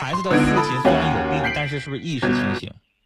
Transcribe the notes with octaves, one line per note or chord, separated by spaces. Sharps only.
C6
C#2 D3 B3 D#4 G#6 D7
A4 B5 D#6
D#2 C#4 F#4 C#5 F5 F#7
G6 B6 C7 D7 F#7
G1 B2 G#6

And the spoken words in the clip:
孩子的父亲虽然有病，但是是不是意识清醒？